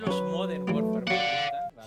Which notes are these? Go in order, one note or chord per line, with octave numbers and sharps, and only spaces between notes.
F#3 C#4 B4
E3 G3 A3 A#3
F#3 A#3 D5 F5 F#5